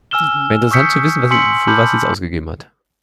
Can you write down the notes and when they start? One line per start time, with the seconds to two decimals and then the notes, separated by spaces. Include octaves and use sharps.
0.11 G#5 E6 F6 E7 G7
0.71 C#6 D#6 E6 G6 B6 C#7
1.31 G#5 C6 E6 B6 C#7 F#7
1.67 A5 B5 D6 F6 G6 F#7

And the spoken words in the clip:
Mhm. Wäre interessant zu wissen, was, für was sie es ausgegeben hat.